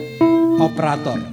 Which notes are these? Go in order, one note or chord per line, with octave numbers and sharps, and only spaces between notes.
E4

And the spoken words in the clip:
Operator